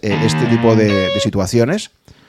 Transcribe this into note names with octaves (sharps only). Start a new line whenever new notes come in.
D#2 D#3
A#2
C#5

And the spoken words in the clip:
este tipo de, situaciones,